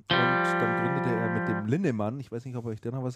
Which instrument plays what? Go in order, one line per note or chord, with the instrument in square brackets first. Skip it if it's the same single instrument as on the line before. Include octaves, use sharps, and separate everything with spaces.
[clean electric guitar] F3 G3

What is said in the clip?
Und dann gründete er mit dem Linnemann, ich weiß nicht, ob euch der noch was